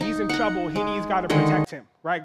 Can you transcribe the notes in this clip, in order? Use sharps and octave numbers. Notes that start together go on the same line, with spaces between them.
D#4
F#5 A#5
G#3
D3 D#3 G#3 D#5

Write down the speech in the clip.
He's in trouble. He needs God to protect him, right?